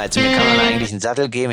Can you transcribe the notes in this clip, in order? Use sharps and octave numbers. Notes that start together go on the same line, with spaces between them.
C4
A#3